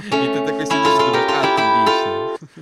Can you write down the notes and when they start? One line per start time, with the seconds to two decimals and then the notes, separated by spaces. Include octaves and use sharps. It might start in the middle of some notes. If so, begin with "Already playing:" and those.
0.12 A3 C#4
0.70 C#4 E4
0.85 F4 A4
0.99 F4 A4
1.13 G4 A#4
1.28 F4 A4
1.43 E4 G4
1.57 E4 G4
1.86 F4 A4